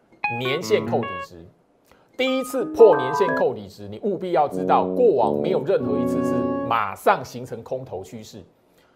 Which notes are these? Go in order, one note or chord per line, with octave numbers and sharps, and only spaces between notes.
G#5
F#4
A2
A#2
C#5
D#6
D#4
G#4 F5 F#5 A5 B5 D#6
C6 D6 G6
A4 B5
C4 C5 D5 E5 B5 G#6
F#2
D2
F2 B2 C#4 C#5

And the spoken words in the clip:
年线扣底值，第一次破年线扣底值，你务必要知道，过往没有任何一次是马上形成空头趋势。